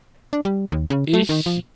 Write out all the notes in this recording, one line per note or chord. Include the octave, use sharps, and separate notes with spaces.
D4
G3
D#2
C#3
A3
D#3
F3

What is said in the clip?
ich